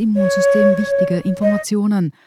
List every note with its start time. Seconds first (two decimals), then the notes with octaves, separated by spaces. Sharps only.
0.16 C#5
1.42 D#5